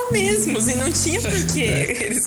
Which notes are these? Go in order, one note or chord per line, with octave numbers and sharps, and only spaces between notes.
C3 A3 A#3
F#1 A#3
E2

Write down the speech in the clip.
o mesmo. E não tinha por que eles